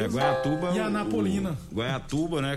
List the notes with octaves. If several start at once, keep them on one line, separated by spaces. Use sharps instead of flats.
C4 E4 G4 G#5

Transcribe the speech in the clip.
É Goiatuba. E a Napolina. O, Goiatuba, né?